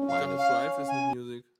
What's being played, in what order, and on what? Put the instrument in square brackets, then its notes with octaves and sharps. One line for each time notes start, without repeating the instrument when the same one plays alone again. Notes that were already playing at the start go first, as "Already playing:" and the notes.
Already playing: [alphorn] C#4
[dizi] F5
F5
G#5